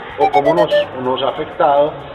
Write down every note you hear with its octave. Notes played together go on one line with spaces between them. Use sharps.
G5
F#5
E5
D#5
D5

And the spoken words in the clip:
o cómo nos, nos ha afectado